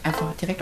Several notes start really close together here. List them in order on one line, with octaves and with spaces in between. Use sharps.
E4 C4 A3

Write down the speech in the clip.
einfach direkt